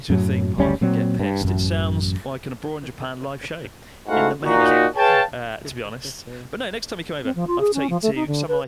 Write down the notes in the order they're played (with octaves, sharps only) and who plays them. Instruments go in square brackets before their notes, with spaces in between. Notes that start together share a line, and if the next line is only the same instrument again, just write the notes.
[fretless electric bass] F#2 A2 F#3
F#1 D2 G3 C#4
A#2 F#3 C4
G2
E1 A1 F#2
[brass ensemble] G#2 A3 E4 F#4 F5 F#5
A#2 D#4 F#4
G#4 B4 C#5 F5 G5 A5
[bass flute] C4
F3
F4
G#4
C#4
F3
A3
D#4
D3
B4